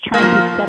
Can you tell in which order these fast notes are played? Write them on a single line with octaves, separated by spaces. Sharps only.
A#3 A#2 F3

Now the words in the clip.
trying to set